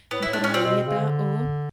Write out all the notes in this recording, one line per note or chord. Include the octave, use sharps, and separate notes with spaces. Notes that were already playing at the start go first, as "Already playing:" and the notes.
A2 B3
A2 E4
D4
A2 C#4
A#2 C4
B2
C#3
D3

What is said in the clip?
mejor no hago dieta o